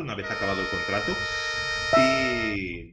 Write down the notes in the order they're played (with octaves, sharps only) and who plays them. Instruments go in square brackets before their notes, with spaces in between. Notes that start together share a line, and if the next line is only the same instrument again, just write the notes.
[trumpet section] A4 A#4 D#5
[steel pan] E5